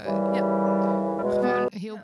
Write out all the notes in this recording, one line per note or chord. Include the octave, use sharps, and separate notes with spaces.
D#2 C#3 E3 G3
G3
E2 B2 G#3
B3